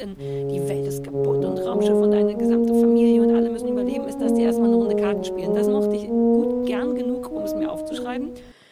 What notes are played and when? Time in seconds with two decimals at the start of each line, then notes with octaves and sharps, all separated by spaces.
0.17 C#3
1.10 C#3
1.41 F#3
1.73 G#3
2.34 A#3
2.66 A#3
3.59 B3
3.90 C#4
4.21 A#3
4.52 A#3
4.82 G#3
5.13 F#3
5.44 G#3
6.07 A#3
6.38 B3
7.31 D#4
7.62 D#4
7.93 B3